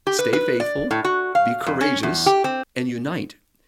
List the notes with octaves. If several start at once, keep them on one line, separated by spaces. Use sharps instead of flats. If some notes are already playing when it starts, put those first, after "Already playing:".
G4
B4
B4
D5
A2
F#4
F5
F2
C#4
E2
G4
C4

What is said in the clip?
Stay faithful. Be courageous and unite